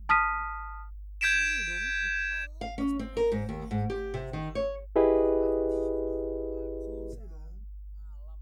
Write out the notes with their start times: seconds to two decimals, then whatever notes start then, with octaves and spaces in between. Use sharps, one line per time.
0.09 A5 D#6 F6 B6 D#7
1.21 G6 G#6 B6 D7 E7
2.61 F5
2.78 C#4
2.99 C4
3.17 A#4
3.32 G#2
3.49 D#2
3.71 G#2
3.90 G4
4.14 C3
4.33 D#3
4.55 C#5
4.96 E4 G4 G#4 B4 D#5